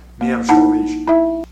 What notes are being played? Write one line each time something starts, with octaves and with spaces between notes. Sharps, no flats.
A#3
D#4 E4 F#5 A5
E4 E5